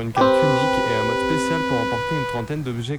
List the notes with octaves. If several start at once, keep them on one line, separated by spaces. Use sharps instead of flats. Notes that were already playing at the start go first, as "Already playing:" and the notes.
C4 G4 B4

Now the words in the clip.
une carte unique et un mode spécial pour emporter une trentaine d'objets